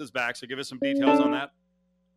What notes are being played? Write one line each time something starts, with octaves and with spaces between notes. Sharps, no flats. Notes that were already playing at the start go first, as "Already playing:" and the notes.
C#4
D4 A4